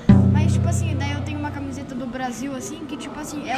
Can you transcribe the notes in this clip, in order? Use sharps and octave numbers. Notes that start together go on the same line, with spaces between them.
F#2 B2 G3